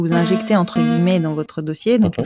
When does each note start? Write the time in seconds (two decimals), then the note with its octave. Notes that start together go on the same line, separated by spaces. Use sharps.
0.12 A#3
0.17 A3
0.76 A#3